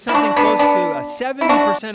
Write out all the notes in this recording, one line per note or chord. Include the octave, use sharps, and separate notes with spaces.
E4
D4 F#4
B3 D4
B3 D4
E4
D4 F#4